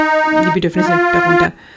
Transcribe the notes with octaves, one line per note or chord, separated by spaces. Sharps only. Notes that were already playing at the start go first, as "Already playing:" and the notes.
Already playing: D#4
D#4
F4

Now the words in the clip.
die Bedürfnisse darunter